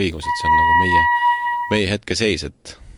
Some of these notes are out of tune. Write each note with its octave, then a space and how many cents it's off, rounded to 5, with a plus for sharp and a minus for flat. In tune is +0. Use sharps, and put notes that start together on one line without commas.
B5 -45